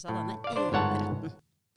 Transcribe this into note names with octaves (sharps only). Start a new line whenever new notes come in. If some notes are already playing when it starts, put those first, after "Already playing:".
A2
D5 F5
D4 C5 D5
G1 G#2 C#5 F#5 A5